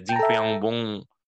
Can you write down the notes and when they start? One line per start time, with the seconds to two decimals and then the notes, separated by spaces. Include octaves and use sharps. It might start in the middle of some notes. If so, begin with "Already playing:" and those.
0.09 G5
0.12 A5
0.16 A#5
0.19 A4
0.23 E5